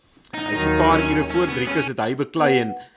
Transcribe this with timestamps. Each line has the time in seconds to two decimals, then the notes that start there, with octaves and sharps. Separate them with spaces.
0.34 D#4
0.53 D#2 D#3 F#3 D#4
0.91 C#4
1.30 C#4
1.48 B3
1.67 C#4